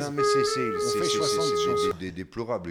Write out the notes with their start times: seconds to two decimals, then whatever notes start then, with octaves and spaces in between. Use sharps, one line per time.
0.18 G#4
0.47 A4
0.74 G#4